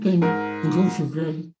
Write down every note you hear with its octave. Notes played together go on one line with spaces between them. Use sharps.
G#2 A#4